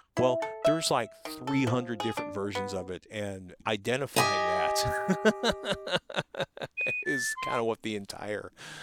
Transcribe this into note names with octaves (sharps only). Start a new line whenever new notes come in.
E4
A4
E5
D#3
A4
F3
G#4
D4
B3
G4 D#5 G#5
D#7
A6
C6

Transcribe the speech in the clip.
Well, there's like 300 different versions of it, and identifying that is kind of what the entire